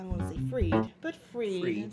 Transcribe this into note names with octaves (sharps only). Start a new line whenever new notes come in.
G2
F#2
C3
F#2
A2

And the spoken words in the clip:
don't want to say freed, but freed, Freed.